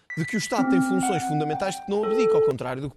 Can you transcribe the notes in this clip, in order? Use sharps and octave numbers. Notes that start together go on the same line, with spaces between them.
B6
C4
F#5
G5
A4